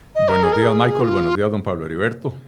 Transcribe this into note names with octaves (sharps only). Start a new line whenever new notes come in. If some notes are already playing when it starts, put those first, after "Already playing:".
D#5
A#4
G#4
A#4
G#4
F4